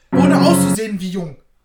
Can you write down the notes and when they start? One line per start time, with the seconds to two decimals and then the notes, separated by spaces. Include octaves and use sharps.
0.13 F#2 C#3 F3